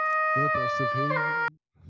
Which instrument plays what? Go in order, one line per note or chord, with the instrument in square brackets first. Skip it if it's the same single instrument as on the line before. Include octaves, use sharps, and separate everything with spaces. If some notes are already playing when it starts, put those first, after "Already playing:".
Already playing: [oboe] D#5
D5
C5
A#4